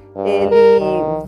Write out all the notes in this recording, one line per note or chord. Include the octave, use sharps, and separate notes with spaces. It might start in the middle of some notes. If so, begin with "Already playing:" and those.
G2
A#4
D#3